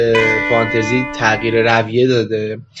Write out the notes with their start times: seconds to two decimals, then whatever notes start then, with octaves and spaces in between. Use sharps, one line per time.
0.15 D4 B4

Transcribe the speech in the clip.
فانتزی تغییر رویه داده